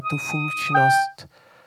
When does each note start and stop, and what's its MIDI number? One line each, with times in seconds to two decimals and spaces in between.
0.04 0.75 87
0.75 1.03 79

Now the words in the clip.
tu funkčnost